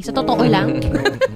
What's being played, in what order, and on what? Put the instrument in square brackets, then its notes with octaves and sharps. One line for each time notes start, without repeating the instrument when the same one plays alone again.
[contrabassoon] C#3
[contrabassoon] D#3 [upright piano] G#3
[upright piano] C#4
[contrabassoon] D#3
[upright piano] C#4
C4
G#3
[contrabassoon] C#3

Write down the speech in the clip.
Sa totoo lang.